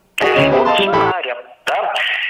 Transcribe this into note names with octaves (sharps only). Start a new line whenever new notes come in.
F#4 G#4
D2 C#4 D#5
B3 G4 G#4 C5 E5
D#5 F5 A5 C6
G3
A1 E4 G4 A4 B5